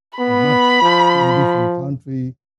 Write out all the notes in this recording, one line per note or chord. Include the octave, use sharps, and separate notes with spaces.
B3 B5
F3